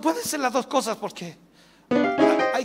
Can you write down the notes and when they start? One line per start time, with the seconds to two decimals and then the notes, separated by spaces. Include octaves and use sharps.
1.91 B3 D4
2.03 G4 F5
2.18 C#4 D#4 E4 G#4
2.39 C5 D#5 G5